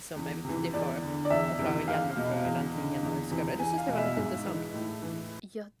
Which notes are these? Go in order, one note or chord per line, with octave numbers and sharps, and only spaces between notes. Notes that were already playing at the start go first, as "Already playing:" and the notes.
E2
C3 E3
E2 D5
D3
D5
E2 E5
C3 E3
E2 F5
B2
E2
D3
E2
C3 E3
E2 G#5
F5
B2
E5
G#2
E3
A2
E3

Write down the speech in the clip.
som er viktig for å klare å gjennomføre den tingen man ønsker. Det syns jeg var litt interessant. Ja,